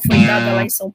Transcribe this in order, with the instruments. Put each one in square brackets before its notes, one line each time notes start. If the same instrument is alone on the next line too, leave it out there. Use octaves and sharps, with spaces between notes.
[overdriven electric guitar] A#2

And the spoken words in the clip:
foi dada lá em São